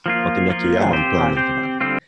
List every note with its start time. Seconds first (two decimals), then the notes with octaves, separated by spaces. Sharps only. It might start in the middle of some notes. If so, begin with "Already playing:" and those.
0.06 F3 A#3 F4
0.50 F3 A#3 F4
0.92 C4 G4 C5
1.37 C4 G4 C5
1.80 D3 G3 C4 F4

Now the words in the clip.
o tym, jakie ja tak, mam plany tak, i tak, tak dalej.